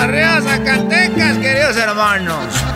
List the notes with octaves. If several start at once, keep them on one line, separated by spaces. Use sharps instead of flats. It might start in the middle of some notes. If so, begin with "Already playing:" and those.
Already playing: C#3 A3
G3
G3
A2